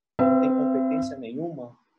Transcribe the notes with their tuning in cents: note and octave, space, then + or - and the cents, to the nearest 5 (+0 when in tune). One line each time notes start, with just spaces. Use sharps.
C4 -10 B4 +20 E5 +40